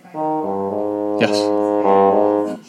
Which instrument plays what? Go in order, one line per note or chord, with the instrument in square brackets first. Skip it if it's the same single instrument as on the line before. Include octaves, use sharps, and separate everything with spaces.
[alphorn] D#3
G2
G#2
G#2
G2
G#2